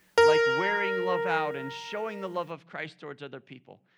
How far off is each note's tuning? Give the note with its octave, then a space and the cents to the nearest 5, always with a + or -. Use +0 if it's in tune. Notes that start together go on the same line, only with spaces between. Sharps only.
A#4 -10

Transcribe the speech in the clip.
like wearing love out and showing the love of Christ towards other people.